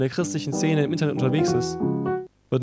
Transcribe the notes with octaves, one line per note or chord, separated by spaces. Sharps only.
G2
D#3 G3 B3
G2
D#3 G3 B3
F4
E2 F#4
C#3 F3 G#3
F#4